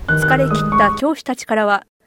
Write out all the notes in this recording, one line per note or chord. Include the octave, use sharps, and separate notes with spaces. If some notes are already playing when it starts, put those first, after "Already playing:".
D#3 F#6
F#6
E6
G#3 D#6
C#6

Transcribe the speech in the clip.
疲れ切った教師たちからは